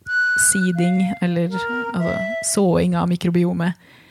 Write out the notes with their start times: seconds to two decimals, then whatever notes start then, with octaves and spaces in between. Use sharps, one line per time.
0.07 F#6
0.76 F5
1.49 A#4
1.99 E5